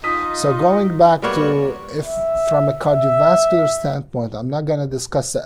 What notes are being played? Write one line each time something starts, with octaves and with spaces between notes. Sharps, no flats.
D#4 F4 D#6 B6
G3 A#3 B3 F4 F#4 C#5 D5
E5
E5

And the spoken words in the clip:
So going back to if from a cardiovascular standpoint, I'm not going to discuss the